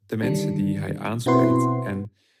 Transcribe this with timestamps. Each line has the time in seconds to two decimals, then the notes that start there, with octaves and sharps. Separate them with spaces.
0.23 D3 D#3 G3 D4
1.26 B2 C4 E4 F#4 B4 C6